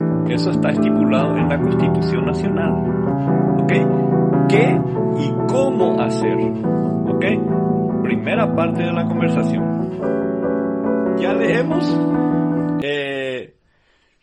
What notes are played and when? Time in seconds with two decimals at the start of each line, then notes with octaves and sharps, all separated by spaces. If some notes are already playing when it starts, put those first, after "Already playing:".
Already playing: E3 A3 D4 G4
0.11 A2
0.33 E3 A3 D4 G4
0.54 A2
0.74 E3 A3 D4 G4
0.96 A2
1.17 E3 A3 D4 G4
1.38 E2
1.60 B2 G3
1.80 E2
2.01 B2 G3
2.22 E2
2.43 B2 G3
2.64 E2
2.85 B2 G3
3.06 C#3
3.27 E3 G3 B3 F#4
3.48 C#3
3.69 E3 G3 B3 F#4
3.90 C#3
4.11 E3 G3 B3 F#4
4.33 C#3
4.54 E3 G3 B3 F#4
4.74 B2
4.95 F#3 A3 E4 A4
5.17 B2
5.38 F#3 A3 E4 A4
5.59 B2
5.79 F#3 A3 E4 A4
6.00 B2
6.21 F#3 A3 E4 A4
6.42 A2
6.63 E3 G3 B3 F#4
6.85 A2
7.06 E3 G3 B3 F#4
7.27 A2
7.48 E3 G3 B3 F#4
7.69 A2
7.89 E3 G3 B3 F#4
8.11 A2
8.31 E3 B3
8.53 A2
8.74 E3 B3
8.95 A2
9.16 E3 B3
9.37 A2
9.58 E3 B3
9.79 F#3
9.99 A3 C#4 G4 B4
10.21 F#3
10.42 A3 C#4 G4 B4
10.62 F#3
10.84 A3 C#4 G4 B4
11.06 F#3
11.26 A3 C#4 G4 B4
11.47 E3
11.68 B3 D4
11.89 E3
12.11 B3 D4
12.31 E3
12.52 B3
12.57 D4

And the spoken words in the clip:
Eso está estipulado en la Constitución Nacional. ¿Ok? ¿Qué y cómo hacer? ¿Ok? Primera parte de la conversación. Ya leemos. eh,